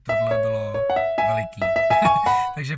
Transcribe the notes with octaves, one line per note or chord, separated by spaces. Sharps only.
E5
C#5
C#5
F#5
E5
E5 G#5
E5
E5
E5 G#5
G#5 C#6
F#5 B5